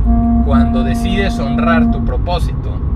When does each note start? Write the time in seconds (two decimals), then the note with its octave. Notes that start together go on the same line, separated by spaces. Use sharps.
0.05 A#3
0.51 A#3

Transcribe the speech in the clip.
cuando decides honrar tu propósito